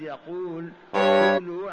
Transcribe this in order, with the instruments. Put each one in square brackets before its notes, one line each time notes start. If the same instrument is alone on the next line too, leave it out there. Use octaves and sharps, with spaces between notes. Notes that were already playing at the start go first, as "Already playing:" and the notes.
[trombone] G2 [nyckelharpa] C#5